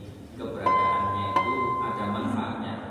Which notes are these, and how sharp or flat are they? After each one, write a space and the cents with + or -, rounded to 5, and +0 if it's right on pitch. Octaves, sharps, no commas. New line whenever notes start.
C6 -30
C6 -15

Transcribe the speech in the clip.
keberadaannya itu ada manfaatnya